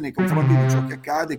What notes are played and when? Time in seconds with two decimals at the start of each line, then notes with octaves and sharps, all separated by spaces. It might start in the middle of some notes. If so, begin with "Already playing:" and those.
0.19 F#3
0.30 D#3
0.41 C3